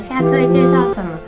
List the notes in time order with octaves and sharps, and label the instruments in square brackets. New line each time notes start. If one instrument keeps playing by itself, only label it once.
[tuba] E3 [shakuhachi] G4
[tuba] F3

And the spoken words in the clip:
下次会介绍什么？